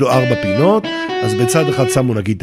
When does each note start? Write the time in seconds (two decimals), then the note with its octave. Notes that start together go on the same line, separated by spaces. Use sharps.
0.12 D4
0.85 E4
1.09 F#4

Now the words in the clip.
לו ארבע פינות, אז בצד אחד שמו נגיד את